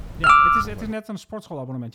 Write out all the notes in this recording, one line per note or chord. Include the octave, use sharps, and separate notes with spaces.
D6 E6 F6